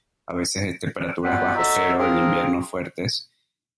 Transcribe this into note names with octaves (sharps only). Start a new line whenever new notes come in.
F#3 G3 B3 F4 G4 B4
F#3 D#4 F#4 A4 E5
A#3 C4 D4 G#4 A#4